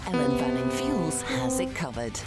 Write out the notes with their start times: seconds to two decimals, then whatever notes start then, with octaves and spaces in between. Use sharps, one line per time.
0.14 C3 B3
1.30 C4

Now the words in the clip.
Ellan Vannin Fuels has it covered.